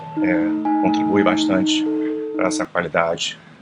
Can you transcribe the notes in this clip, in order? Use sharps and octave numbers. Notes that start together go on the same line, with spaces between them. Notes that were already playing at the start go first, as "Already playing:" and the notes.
Already playing: A5
D#4
A3
D#4 G#5
A3
D#4
D#4
D#4
A4
A4
D#4